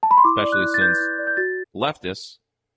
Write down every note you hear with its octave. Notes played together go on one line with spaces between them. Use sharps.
A5
B5
C6
E4 D6
D5
F#6
E4
A6
B4 G6
E4
D5
G6
F#4 A6